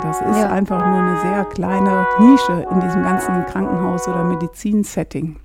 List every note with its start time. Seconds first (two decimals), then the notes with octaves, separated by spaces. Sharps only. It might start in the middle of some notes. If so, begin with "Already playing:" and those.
Already playing: C#4 F#4
0.20 B1 B2 B3
0.68 D#2 D#3 B3 D#4 G#4
1.17 G#1 G#2 G#3
1.66 B1 B2 F#3 F#4 B4
2.15 B1 B2 B3
2.63 B1 B2 G#3 C#4 F#4
3.11 G#1 F#2 F#3 B3
3.59 F#2 F#3 B3 F#4 B4
4.09 D#2 C#3 F#3 B3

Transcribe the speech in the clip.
Das ist ja. einfach nur eine sehr kleine Nische in diesem ganzen Krankenhaus- oder Medizinsetting.